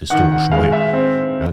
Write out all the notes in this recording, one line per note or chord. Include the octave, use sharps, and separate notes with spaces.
D#3 F#5
F#5
G#3 F5
E5
C4